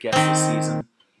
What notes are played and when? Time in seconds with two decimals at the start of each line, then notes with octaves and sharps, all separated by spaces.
0.12 D#3 C4